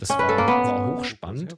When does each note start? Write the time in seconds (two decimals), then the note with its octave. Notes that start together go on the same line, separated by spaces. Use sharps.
0.10 C#4
0.19 B4
0.29 A4
0.38 A#3
0.48 B3